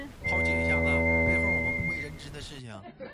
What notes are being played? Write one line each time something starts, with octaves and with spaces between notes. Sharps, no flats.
E2 C7